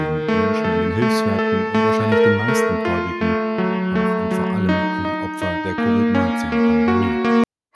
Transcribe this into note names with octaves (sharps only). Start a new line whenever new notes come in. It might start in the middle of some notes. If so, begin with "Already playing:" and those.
Already playing: D#3
A3
A4
A3
A4
A3
A#4
A3
F4
A3
F#3
A3
F#3
D#4
D#4
D#4
A#3
C#4
A#3
F#4
A#3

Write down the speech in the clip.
den Menschen in den Hilfswerken und wahrscheinlich den meisten Gläubigen auch und vor allem an die Opfer der Covid-19-Pandemie.